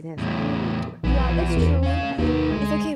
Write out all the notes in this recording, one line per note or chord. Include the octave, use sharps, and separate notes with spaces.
E2 A2
B1 E3 B3
E2
C#4 F5
D#2 D#4 B4
D2 G#3